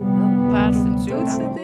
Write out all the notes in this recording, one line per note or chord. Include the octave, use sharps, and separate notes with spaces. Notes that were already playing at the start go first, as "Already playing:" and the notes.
Already playing: F2 C3 G3 B3
D2 C3
C2 C3 A3 C4